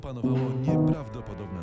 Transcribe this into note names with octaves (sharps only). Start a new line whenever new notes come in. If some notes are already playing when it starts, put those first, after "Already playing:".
C3
D#3 B3